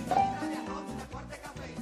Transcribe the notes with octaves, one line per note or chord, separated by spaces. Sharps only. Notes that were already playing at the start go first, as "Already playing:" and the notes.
Already playing: B3
F#5
G3 G5
D#4
G3